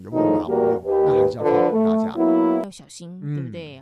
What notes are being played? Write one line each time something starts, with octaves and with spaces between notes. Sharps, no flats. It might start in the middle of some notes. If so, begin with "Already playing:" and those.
D2 A2 D#3 F3 D#4 G#4
E2 G3 A#3 F#4 G4 A#4
D#2 G4 B4
D3 F3 B4
A3
F#3 A#3 B3 E4